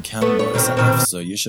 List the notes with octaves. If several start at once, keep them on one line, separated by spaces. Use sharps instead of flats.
A3 B3
C#5
B2 D#3 C4
B2 D#3 C4